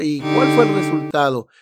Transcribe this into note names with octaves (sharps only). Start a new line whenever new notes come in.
D3 D#4 G4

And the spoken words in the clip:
¿Y cuál fue el resultado?